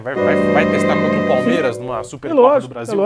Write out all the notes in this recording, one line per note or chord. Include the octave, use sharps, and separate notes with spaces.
G2 E3 A3 F#4 B4 C5 D5 D#5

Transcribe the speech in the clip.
Vai, vai, vai testar contra o Palmeiras numa É Supercopa lógico, do é Brasil, vai